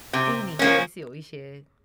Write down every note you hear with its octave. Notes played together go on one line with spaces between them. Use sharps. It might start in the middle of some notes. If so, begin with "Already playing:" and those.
C3
F3 A#3 C#4